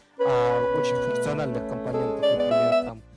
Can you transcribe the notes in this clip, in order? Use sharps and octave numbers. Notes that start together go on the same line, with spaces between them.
C#4 B4
B2
A3
C#4
G#3 A4
D5
B3 D5
E5
E5